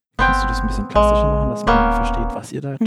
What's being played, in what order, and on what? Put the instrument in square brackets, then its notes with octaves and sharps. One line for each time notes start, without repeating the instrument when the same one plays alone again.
[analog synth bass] G1 [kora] B3 C4 G5
[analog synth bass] A#1 [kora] G#3
[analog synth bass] D#1 [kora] A#3 B3 C#4